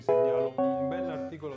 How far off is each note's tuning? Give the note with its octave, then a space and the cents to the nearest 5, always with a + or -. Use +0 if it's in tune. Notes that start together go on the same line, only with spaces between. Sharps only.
G#4 +0 B4 +0 E5 +0
C4 +5 C#5 +0 F#5 +20